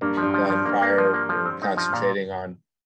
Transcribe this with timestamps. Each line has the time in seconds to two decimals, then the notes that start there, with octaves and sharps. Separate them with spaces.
0.01 G2 A#3
0.17 F3
0.22 G2
0.34 F3
0.45 G2
0.50 F3
0.65 G2 A#3
0.81 A#3
0.98 F3
1.14 A#3
1.29 F3
1.46 C4
1.62 D#4
1.77 F3
1.93 A#2